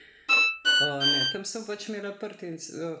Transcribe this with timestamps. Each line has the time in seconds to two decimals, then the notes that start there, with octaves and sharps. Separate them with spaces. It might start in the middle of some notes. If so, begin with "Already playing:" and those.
0.29 E6
0.65 F#6
1.02 G6